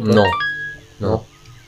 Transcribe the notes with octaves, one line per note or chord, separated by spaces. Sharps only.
G6
A#5
D6
G#6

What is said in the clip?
pas? Non. Non. Non.